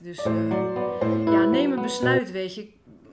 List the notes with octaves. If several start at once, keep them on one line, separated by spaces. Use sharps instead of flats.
D5
A2 C5
F#3 D5
B3 D5
A2 C5
E4 B4
F#3
B3
B2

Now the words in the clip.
Dus ja, neem een besluit, weet je.